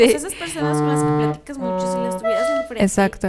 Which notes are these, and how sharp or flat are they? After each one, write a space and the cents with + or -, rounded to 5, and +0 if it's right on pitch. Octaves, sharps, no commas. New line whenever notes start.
D3 +35
F#3 +0
E5 +0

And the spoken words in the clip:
pues, esas personas con las que platicas mucho, si las tuvieras enfrente, Exacto.